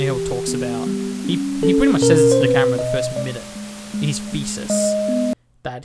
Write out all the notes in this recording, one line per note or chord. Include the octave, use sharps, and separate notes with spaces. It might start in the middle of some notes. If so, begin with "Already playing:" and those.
Already playing: G4
E3
B3
G3
C#4
C#4 A4
B2 A#4
C5
C4 B4
B2 D#5
G#3 D5
G#3
G#3
G#3
G#3 D#5
B3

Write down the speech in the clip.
Hill talks about he he pretty much says it to the camera the first minute. His thesis that